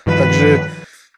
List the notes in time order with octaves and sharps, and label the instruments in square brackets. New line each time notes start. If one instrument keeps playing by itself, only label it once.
[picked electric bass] G2 D#3 F3 [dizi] B4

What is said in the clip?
takže